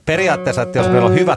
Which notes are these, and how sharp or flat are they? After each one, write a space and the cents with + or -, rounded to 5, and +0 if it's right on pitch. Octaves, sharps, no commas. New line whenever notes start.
F#3 -30
F#3 -10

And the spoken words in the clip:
periaatteessa, että jos meillä on hyvä